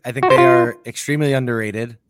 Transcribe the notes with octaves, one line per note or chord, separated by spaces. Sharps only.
F#4
C5
F4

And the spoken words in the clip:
I think they are extremely underrated.